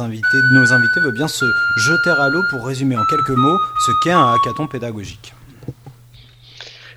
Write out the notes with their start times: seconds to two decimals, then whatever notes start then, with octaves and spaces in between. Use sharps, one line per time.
0.23 F#6
1.41 F6
2.97 E6
3.36 D#6
3.76 D#6
4.15 C#6